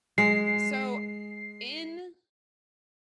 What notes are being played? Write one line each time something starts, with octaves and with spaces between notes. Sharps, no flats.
G#3 C7